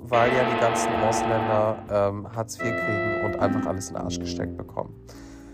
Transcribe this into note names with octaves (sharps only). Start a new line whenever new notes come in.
A#2 A3
F2 E5
F3
E1 C4
F2